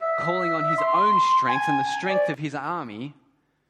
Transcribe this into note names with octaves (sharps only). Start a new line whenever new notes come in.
E5
C6
G#5
D5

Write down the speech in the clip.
calling on his own strength and the strength of his army,